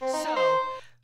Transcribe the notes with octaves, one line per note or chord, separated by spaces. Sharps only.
C4
D#4
D#4
C5